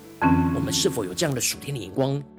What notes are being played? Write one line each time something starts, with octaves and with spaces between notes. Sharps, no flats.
F2 D3 E3 C4 C#4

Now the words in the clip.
我们是否有这样的属天的眼光，